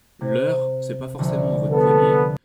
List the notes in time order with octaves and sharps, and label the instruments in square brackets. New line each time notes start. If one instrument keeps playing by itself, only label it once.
[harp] C3
C2 D3 F3
[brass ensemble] B3 A4